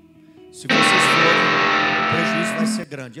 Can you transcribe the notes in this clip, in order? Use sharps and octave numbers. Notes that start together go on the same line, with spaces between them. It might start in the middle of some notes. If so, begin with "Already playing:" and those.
A3 C4